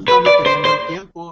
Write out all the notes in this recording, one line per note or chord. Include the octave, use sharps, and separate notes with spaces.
B4
D5
C5
C5